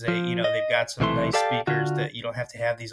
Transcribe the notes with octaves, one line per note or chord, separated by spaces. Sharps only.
F3
D#5
B1 C3 E3 A3 C6
G4 A4 D5 F5 G5 A5
D3 F4 F#4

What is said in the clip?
They you know they've got some nice speakers that you don't have to have these